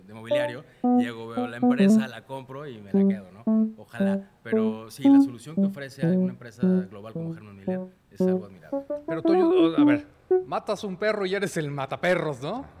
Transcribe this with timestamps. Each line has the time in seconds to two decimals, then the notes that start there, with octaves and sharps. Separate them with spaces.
0.31 D4
0.84 B3
1.37 B3
1.62 B3
1.79 G3
1.90 A3
2.94 G3
3.47 A3
4.00 G3
4.52 A3
5.05 C#4
5.57 G3
6.03 E3
6.10 F#3
6.62 F#3
7.15 E3
7.67 F#3
8.20 F#3
8.72 C#4
8.90 D4
9.08 E4
9.25 E4
9.34 F#4
9.42 E4
9.51 F#4
9.59 E4
9.78 D4
10.31 F#4